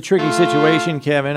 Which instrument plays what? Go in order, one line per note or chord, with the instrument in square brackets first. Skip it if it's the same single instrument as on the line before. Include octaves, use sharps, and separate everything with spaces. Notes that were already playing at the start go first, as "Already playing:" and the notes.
[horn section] A3 F4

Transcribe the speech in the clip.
tricky situation, Kevin.